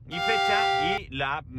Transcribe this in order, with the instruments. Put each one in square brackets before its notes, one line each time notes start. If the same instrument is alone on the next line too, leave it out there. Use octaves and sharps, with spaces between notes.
[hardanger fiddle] G4 F5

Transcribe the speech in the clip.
fecha y las